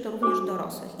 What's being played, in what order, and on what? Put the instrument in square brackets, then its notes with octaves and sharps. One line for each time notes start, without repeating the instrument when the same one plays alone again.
[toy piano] D4 F#4 A4 C5 D6